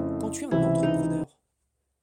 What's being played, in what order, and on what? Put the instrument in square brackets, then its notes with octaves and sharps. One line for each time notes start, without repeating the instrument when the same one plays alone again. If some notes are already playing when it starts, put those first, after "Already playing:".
Already playing: [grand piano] F2 C#3 A3 C4 [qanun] E4
[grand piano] C#2 C3 E3 [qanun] E4
[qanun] D#4